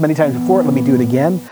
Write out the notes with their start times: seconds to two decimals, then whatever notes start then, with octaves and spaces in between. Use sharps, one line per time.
0.18 A2 E3 B3